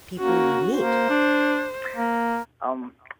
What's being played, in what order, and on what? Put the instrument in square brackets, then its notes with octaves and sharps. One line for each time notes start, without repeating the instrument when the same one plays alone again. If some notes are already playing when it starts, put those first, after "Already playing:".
[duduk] A#3 [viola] C#4 F#4
[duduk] A#3 [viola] C5
[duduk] D4
A#3